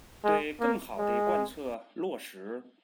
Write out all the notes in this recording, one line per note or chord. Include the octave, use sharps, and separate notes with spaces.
G#3
A#3
G#3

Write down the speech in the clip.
对更好的贯彻落实